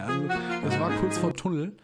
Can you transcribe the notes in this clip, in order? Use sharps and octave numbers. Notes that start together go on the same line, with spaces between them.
F3 G#4
F#4
A#3
F4
G#2
F#4
D#4 G#4
G#4
F3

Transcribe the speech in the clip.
Also, das war kurz vor Tunnel.